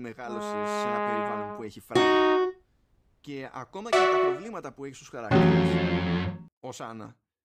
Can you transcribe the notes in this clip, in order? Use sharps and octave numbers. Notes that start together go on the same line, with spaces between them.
G#3
D#4 F#4
F#4 D5 E5 F#5
B1 F2 E3 F#3 A3 C#4 G4